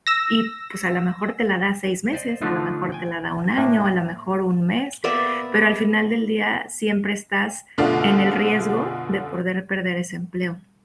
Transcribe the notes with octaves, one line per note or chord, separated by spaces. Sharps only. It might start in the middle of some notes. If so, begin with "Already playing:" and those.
E6 A#6
C5 D5 D#5
D3 F3 A3 D4 D#4 F4
G5 G#5
A2 A#3 D4
A#3 B3 D5 E5
F#2 B2 D3 A3 D4 F4